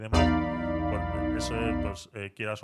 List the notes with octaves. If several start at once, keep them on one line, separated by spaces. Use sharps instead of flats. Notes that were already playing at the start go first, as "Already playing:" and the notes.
B1 E2 D#4 D5 F5 B5